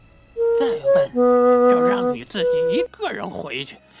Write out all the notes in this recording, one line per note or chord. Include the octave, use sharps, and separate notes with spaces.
A#4
C#5
B3
B4